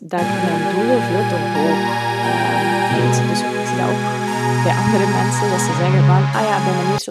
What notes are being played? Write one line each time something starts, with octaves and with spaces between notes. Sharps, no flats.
A#2 G3 G#5
G#5
A#5
G#5
G5
G#5
B2 G#3
A#5
C#3 G#3
G#5